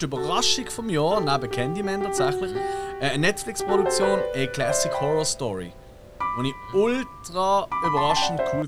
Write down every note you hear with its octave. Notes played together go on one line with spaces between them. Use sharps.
F#4 A4
A4
G4
G4
G4
G4
G4
F#4
G4
G4
F#4 A4
A4 C5
B4 D5
D5
C5 E5
G5 B5
B5 D6
B5 D6
B5 D6
A5 C6
A5 C6
G5
D5 F#5
C5 E5